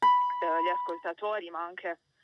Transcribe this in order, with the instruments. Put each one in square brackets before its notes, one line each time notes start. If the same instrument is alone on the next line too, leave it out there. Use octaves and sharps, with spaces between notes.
[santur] B5